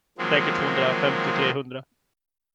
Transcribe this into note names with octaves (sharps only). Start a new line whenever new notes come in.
D#3 F3 F#3 G#3 A#3 C4